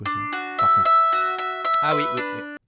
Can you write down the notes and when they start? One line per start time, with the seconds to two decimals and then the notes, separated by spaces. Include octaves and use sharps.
0.06 D4
0.33 F#4
0.59 E5
0.85 E5
1.12 F#4
1.38 E5
1.65 E5
1.91 B4
2.17 D4